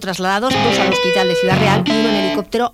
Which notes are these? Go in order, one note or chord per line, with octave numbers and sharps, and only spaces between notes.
C4 G#4
G3 C4
B4
C#3 F#3
D4 E5